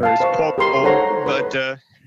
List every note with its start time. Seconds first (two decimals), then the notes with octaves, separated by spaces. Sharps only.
0.03 F5 A5
0.20 B4 C5 D#5 F5 C#6
0.58 G4 A#4 C6
0.83 D#4 A4 C5 C#5 F#5 A#5
1.26 B4